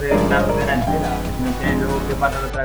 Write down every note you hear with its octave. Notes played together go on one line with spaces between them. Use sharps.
G2 F3 G#3 A#4 D5
C5 D#5
A#4 D5
F5 G#5
F5
F2 D3 G#3 D#5 G5
F2 D3 G#3